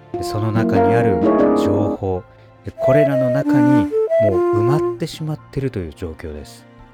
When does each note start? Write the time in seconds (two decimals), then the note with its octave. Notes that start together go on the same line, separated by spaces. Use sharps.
0.14 F4
0.55 F#3 A#3 E4
0.74 C#4 A#4 F5
1.21 A3 D#4 E4 G#4 C#5
1.38 C4 D4 G#4 D5
2.78 E5
3.10 D#5
3.44 D4
3.92 A4
4.09 E5
4.31 F4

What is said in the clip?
その中にある情報これらの中にもう埋まってしまってるという状況です